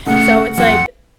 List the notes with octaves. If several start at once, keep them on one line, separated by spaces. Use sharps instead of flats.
C#3 A3 F#5
F2 F#5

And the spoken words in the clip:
So it's like